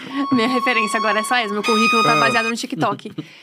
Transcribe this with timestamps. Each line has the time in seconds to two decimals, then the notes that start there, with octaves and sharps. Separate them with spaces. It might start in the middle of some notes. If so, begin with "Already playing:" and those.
0.12 C#6
1.64 D#6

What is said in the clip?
Minha referência agora é só essa. Meu currículo tá Ah. baseado no TikTok.